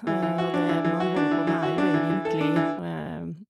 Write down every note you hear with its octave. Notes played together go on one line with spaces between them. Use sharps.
E3
E3
F#4
D4
E3
E3
F#4
D4
E3
E3
F#4
D4
E3
E3
A4
D4
E3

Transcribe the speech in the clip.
Uh, og det man holder på med er jo egentlig uh,